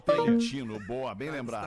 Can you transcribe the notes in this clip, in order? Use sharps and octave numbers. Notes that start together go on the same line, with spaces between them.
D5
A#4
A#3